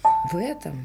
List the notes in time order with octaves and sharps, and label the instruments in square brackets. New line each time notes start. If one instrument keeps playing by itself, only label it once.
[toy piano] A5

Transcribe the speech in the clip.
В этом?